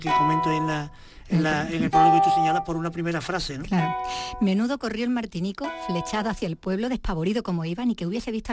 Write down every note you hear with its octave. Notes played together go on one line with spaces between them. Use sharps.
F#4 B4 E5 B5
G4 D#5 A5
F#4 B4 F#5
E4 B4 F#5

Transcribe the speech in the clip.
que comento en la, en, el prólogo y tú señalas por una primera frase, ¿no? Claro. Menudo corrió el Martinico, flechado hacia el pueblo, despavorido como iba, ni que hubiese visto